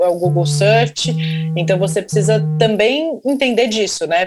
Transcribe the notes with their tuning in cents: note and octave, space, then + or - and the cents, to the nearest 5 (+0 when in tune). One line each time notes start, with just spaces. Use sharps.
D3 -5
D#3 +45
D#3 -15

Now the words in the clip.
é o Google Search. Então você precisa também entender disso, né?